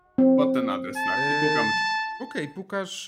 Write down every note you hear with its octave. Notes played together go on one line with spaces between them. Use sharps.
C4
A5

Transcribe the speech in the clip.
Pod ten adres, tak. E, I pukam. Okej, pukasz,